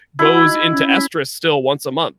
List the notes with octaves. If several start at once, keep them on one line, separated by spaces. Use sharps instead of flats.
E4 F#4
D#4
C#4
C#4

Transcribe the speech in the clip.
goes into estrus still once a month.